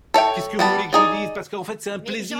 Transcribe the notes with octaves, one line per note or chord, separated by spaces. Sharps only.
A4 C#5 E5 G5
G3 B3 A5
D#4 G#4 D5